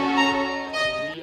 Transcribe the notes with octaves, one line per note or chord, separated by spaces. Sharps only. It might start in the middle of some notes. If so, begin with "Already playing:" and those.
Already playing: C#4 F#4 A4
A#5
D#5